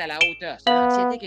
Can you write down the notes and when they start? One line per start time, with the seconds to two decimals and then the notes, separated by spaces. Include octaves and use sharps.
0.21 D7 E7 G7
0.67 B3 F5 F#7